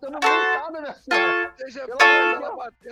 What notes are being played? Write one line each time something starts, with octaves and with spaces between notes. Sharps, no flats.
F#4 A4 C5
F4 A4 C#5
F4 A4 C#5